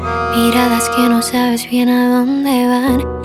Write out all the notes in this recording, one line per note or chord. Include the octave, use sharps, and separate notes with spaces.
A#3 D#6